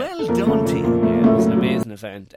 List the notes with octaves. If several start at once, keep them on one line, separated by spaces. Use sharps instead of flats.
A4
F2 A#3 A#4
C#3 A3 A4
F2
F2 A#2 A#3
F2 A3
A#3
A2 C#3 A3
F#3
F#3